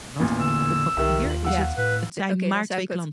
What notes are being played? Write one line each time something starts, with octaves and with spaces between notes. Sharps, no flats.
A1 E2 A#2
D3 E6
C2 D#3 G4 E5
D#2 F4 F#7
F5 F#5 E6
A2 B4